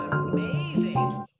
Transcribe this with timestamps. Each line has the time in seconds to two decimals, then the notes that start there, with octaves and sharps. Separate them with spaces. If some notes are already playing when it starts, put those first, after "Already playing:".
Already playing: C6 F6
0.12 D3 C6 F6
0.33 F3 D4 A4
0.53 D3
0.75 F3 A3 F4
0.95 C3 G5 C6